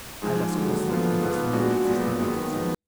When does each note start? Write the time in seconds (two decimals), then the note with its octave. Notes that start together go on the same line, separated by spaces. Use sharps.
0.22 G#2 F3 G#3 D#4 G#4
0.55 D#2 D3 F#3
0.88 D3 F3 B3 F4
1.21 G#2 F3 B3
1.53 A#2 G#3 D4 F#4
1.86 A#2 F#3 B3
2.19 F#2 D#3 G#3 B3
2.52 F3 B3 D#4